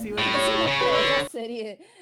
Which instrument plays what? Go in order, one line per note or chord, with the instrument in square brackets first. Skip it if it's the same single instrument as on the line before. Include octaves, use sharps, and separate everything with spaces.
[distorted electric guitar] A2
[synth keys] C#5
[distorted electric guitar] C#3 [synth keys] C#5
[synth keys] B4
[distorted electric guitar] D3 [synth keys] C#5
[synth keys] C#5